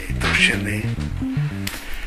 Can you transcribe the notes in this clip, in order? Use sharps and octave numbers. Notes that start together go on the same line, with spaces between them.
B1
E2
F#3
G2
G#2
A#2
D2
F1
C4
D3
G2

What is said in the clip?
толщины.